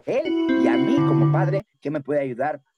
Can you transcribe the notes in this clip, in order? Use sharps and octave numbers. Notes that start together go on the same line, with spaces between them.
E4 F#4
C4
F#4
D3
D3